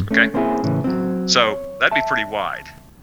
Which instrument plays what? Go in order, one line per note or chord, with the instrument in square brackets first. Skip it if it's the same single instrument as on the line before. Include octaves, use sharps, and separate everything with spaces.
[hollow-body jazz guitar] A3 C#4
A#3 C4 C#4 E4 G#4
A2 C#3 E3
F#3 C4
C#5
E5 A5